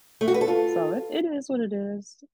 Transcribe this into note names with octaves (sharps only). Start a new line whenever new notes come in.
A3
F#4
B4
A4
F4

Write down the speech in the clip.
So it, it is what it is.